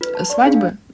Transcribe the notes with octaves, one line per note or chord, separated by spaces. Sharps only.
F4 B4
A5
D5
D4 F4 G#4 F5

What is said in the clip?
свадьбы,